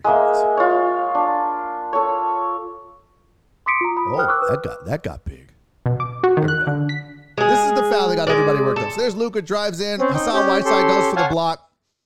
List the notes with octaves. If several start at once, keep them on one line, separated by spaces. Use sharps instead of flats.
G#3 A#3 E5
F4 C#5
D4
A4 C#5
C6 D6 D#6 B6 C#7 D7
F4 A#5
B5 D#6
A#4 C5 G5 D#6 F6 F#6
C#6 D6 E6 F#6
B4
B2
D6
F#4
D#3
F#6
D3
B6
G#3 G#4
G#3 D5
A4
C4 C#4
D#4 G5
C#4 G4 G5
C#4 G4 A4 C6
C#5 F5 F#5 G#5 A5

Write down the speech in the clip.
here. Let's see. Oh, that got that got big. There we go. This is the foul that got everybody worked up. So there's Luka drives in. Hassan Whiteside goes for the block.